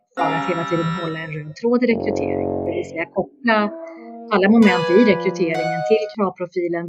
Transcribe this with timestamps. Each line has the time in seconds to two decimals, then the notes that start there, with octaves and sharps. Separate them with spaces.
0.17 G3 C#4 C5 F5 G#5 A#5 E6 A#6
1.90 F#1
3.58 E4
3.98 A#3
4.62 B4 D5 G#5
5.06 F3
5.54 D#5 F#5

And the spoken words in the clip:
för att hela tiden hålla en röd tråd i rekryteringen. Det vill säga koppla alla moment i rekryteringen till kravprofilen.